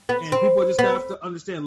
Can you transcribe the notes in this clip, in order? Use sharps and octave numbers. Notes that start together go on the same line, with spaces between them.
B3
C4
B3